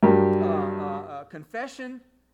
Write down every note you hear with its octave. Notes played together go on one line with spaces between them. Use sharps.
G2 F#3 G4 A#4